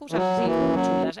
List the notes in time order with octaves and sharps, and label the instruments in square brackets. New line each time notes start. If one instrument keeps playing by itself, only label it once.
[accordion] E3
[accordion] F#3 [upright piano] F#4
[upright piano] A#3
[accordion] E3
[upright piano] C#4
[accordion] F#3
[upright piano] F#4